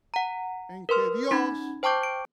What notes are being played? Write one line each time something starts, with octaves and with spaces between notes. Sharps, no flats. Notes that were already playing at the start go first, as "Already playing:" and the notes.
F#5 A#5
A#4 B4 C6 F6
C#4 D#4 B5 G#6
C5 G5 A5 C#6 D6 G6
D7